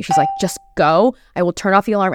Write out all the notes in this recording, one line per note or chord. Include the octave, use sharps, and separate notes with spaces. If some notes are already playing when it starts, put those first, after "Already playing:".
G5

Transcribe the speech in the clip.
She's like, Just go. I will turn off the alarm.